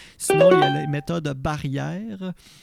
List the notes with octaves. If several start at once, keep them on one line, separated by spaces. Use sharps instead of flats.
G4
C#5
F#4
G5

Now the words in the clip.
Sinon, il y a les méthodes barrières.